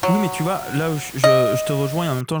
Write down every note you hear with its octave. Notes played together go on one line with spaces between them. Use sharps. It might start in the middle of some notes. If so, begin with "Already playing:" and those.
F#3
D#5